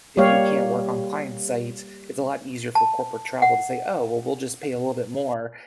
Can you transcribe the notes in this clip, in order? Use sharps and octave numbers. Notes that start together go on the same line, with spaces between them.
G3 A#3 G4 C#5 F5
A5
F#5